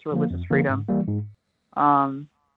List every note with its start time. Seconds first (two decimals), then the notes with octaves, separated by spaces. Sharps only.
0.12 D3 F3 A#3
0.30 F2
0.51 D3 F3 A#3
0.69 G#2
0.88 E3 G3 A#3
1.07 G#2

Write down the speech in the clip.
to religious freedom. Um,